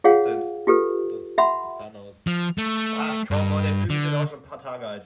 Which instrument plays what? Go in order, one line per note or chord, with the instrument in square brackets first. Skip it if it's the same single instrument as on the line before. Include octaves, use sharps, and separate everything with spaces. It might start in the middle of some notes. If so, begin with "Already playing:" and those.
[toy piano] F4 G#4 C#5 F5 F#5
F4 G4 A4 B4
E5 F#5 B5 C6
[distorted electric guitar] F3
A3
G2
D3